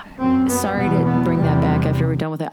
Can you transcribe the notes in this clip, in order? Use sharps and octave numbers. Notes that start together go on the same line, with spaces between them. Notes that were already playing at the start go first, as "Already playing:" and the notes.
F#2 C4
B3
E2 B2 B3
B3
E2 C3 G3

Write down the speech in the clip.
Sorry to bring that back after we're done with it.